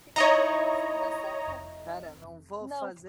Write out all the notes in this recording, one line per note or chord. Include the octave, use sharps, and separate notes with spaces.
D#4 E4 C#5 D#5 A#5